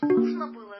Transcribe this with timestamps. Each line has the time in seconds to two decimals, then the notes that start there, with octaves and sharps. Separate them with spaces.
0.03 D4
0.10 F#4
0.17 A#3